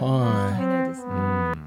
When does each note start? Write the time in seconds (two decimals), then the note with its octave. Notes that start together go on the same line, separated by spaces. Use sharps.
0.20 B3
0.58 C4
0.97 B3